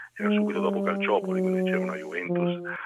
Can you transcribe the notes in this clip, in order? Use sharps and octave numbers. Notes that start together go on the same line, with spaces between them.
G#3
G3
F#3
F3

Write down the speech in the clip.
era subito dopo Calciopoli, quindi c'era una Juventus